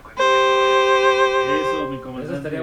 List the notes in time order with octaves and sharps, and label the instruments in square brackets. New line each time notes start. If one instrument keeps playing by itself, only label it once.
[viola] G4 C5